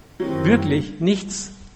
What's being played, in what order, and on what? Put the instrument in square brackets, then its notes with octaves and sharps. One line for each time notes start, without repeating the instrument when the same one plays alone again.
[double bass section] F#2 D#3 [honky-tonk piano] F#3 [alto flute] C4 [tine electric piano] E4 G4